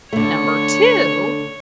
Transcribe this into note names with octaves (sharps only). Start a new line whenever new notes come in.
D3 A3 C#5